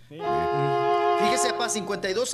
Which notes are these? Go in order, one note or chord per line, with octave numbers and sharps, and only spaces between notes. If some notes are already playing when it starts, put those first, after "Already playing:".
F4 G#4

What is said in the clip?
sí. Mm. Fíjese, papá, 52